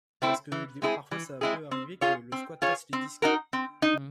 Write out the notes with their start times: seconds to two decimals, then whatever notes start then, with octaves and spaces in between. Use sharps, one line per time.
0.22 A3 C4 E4
0.52 E3
0.82 G#3 C4 E4 G#4
1.11 E3
1.41 G#3 C4 E4 G#4
1.71 C4
2.01 F4 G#4 C#5
2.32 C4
2.62 F4 G#4 C#5
2.93 C4
3.22 D#4 F#4 A#4
3.53 C4
3.82 D#4